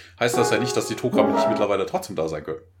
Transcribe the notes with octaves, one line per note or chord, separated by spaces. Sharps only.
F#4 G#4
G#3 A3 C#4 G4
A#4 E5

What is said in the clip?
heißt das ja nicht, dass die Tokra nicht mittlerweile trotzdem da sein können.